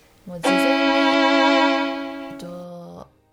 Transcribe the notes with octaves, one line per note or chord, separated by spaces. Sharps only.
C#4 E4